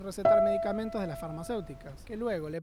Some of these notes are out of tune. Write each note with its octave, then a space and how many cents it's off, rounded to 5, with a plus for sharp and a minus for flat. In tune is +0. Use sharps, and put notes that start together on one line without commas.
E5 +15